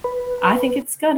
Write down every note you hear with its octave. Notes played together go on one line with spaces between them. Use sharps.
B4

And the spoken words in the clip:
I think it's good.